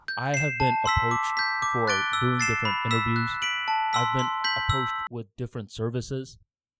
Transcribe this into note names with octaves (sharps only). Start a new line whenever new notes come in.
G6
C7 E7
A5
C6 E6 B6
D6
G6 B6
D6
F#6 A6 D7 G7
E6
A6 C7 E7
B5
E6 B6 E7
F#6
B6 D7 F#7
A5
C6 E6 B6
C6
G6 B6 F#7
E6